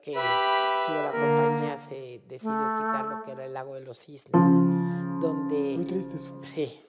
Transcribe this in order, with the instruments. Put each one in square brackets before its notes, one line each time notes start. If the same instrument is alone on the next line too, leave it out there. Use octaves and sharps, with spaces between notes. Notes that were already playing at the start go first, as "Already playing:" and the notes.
[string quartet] G4 B5 [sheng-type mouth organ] B4 E5
[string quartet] D3 A#3 [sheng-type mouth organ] A#4
[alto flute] A3
[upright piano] C#3 F3